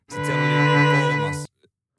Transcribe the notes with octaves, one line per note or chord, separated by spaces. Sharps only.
D3 B4